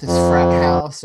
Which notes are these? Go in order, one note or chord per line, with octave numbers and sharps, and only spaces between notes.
F2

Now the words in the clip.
this frat house